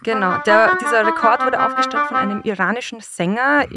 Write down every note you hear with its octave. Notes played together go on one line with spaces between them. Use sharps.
C4
D4
E4
F#4
D4
E4
D4
C4
C4
C4
D4
C4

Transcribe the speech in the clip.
Genau, Der, dieser Rekord wurde aufgestellt von einem iranischen Sänger mhm.